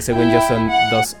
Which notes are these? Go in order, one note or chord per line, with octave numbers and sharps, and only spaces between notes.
E4 G5
F#5